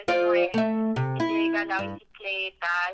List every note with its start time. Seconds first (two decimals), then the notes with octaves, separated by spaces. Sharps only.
0.08 F4 C5 D5
0.54 A3 E5
0.96 C3
1.20 E4
1.79 G2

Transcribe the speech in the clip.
XIX llega la bicicleta